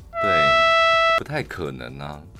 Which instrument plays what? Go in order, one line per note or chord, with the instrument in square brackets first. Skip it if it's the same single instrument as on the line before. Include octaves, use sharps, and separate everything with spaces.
[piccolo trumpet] E5